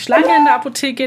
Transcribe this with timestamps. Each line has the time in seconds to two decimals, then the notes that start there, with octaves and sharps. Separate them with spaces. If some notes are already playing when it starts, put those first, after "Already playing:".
0.13 E5
0.18 D#4
0.23 C5
0.28 A5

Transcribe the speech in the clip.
Schlange in der Apotheke